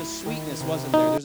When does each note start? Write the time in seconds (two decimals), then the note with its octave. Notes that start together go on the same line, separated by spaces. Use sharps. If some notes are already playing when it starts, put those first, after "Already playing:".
Already playing: F#3 A3 E4
0.26 D#3
0.60 C3
0.94 F#3 D#4